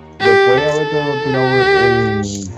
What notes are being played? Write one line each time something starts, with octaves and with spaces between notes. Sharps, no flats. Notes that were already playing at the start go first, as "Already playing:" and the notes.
G4
A4
G4